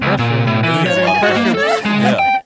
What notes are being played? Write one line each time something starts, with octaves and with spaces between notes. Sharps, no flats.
C#2
A#2
A2
E3
C#5
G#5
F#4
A#3
A4
G#3
G5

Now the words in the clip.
pressure in here. It You is a lot any of pressure. yeah,